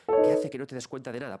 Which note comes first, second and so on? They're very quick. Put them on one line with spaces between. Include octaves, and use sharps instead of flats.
A4 C#5 D#4 B4